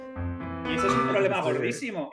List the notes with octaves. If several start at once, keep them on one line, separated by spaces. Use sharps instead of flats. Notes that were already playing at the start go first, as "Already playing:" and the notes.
Already playing: C4
F2
E3
B3
E6
C3 D6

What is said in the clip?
Y ese es un problema gordísimo.